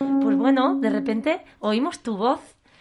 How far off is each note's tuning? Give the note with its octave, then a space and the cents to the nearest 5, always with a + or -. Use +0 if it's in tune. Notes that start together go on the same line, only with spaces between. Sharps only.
C#4 -20